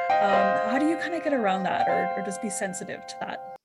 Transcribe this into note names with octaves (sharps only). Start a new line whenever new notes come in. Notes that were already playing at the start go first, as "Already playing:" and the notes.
Already playing: C5 F5
D#5 G5
D#5
C5 F5
F5
G5
C5 F5